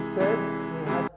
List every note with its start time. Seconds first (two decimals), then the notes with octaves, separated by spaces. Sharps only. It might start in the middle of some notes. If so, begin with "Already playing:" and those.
Already playing: C3 E3 G#3
0.20 C3 E3 G#3
0.87 C3 E3 G#3